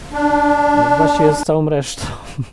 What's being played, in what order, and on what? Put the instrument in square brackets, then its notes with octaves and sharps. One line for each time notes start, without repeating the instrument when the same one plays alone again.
[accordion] D4